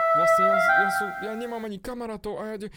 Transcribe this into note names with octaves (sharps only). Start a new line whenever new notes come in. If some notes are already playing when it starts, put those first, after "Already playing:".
Already playing: E5
F5
G5